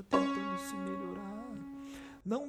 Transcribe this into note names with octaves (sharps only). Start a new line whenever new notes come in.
C#4 C#5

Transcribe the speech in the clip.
tentando se melhorar. Não